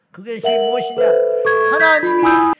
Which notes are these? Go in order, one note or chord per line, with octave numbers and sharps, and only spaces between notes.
A#4 E5 F#5 F#7
A4 B4 C5 E5
A4 C#6 G#6
G6 G#6 B6
F4 B5
E4 G#5 B5 D#6 E6 G6